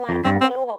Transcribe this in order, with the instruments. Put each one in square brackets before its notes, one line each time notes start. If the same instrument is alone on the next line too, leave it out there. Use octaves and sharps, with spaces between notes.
[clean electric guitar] F2
[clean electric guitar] G2 [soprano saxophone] C4
[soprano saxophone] C4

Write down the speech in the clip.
marcas de lujo,